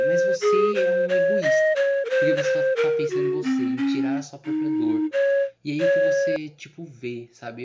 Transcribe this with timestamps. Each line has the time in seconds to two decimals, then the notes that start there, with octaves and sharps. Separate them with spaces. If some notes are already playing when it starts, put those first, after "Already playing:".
Already playing: C5
0.41 G#4
0.75 C5
1.09 C#5
1.43 D#5
1.76 C#5
2.05 A#4
2.10 C5
2.37 C#5
2.43 C5
2.76 A#4
3.10 F#4
3.44 C4
3.78 C#4
4.45 D#4
5.13 C#5
5.80 C#5